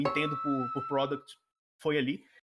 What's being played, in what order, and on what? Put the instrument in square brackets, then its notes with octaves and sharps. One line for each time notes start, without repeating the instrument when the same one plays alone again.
[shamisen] C#5 [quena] E6